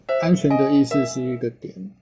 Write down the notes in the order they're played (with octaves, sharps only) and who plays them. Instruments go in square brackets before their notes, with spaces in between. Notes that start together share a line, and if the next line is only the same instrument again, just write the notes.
[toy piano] C5 [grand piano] E5
[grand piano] D#5 [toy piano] G#5
[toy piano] A#4 [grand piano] E5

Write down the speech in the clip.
安全的意识是一个点，